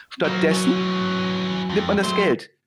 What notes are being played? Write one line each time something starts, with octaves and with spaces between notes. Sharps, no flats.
F3 F#3 A#3
E3 C#4
F2
F#3 A3 C5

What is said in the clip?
Stattdessen nimmt man das Geld.